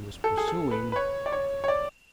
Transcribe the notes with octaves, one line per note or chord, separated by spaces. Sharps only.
A4
G#4
A4
B4
B4
C#5
D5
C#5
C#5
D5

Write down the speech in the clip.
was pursuing,